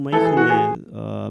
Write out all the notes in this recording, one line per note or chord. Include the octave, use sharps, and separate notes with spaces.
E3 A4
G#4
F#4
G#4